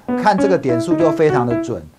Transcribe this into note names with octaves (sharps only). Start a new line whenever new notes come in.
B3
C#4
E4
D#4
E4
F#4
E4